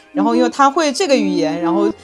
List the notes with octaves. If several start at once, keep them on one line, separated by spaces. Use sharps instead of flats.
D4
E4
D4
E4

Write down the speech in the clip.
然后，因为他会这个语言，然后